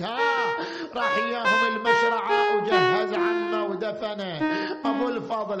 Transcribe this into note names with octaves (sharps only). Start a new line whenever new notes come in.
A#4
C#5
C5
A#4
G#4
F#4
F4
D#4
C#4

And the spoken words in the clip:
ها راح إياهم المشرعة وجهز عمه ودفنه أبو الفضل